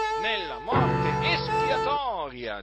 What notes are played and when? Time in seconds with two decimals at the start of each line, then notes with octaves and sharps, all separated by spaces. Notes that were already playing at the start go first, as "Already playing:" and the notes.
Already playing: A4
0.71 C#2 B2 F#3 B3 A4
1.46 A4